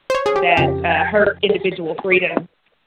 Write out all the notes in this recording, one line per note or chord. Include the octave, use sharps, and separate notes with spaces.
C5
C#5
G#4
G4
F2 C#3 F3 G4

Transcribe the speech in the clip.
that uh, hurt individual freedom.